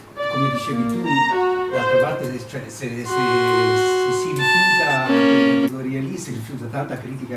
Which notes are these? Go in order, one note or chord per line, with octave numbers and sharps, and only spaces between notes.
D5
A#3
A#5
F#4
C5
F#4 C6
A5
A#3 C#4